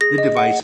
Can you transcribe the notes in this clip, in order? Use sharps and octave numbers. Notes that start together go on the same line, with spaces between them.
G#4 A#6
D#5
F#5